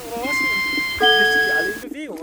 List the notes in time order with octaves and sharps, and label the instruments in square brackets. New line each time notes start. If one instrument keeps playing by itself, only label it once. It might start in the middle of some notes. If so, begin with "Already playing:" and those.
[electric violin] C6
[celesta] A4 F#5 G7 [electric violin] G#6